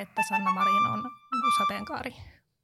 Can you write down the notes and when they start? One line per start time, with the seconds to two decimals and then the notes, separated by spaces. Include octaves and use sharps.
0.17 A5
0.32 A5
0.46 C#6
0.59 D6
1.32 E6
1.43 D6